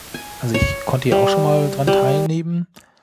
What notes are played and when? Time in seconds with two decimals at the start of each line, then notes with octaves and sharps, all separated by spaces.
0.14 G#5
0.54 C#5
1.12 G3
1.87 G3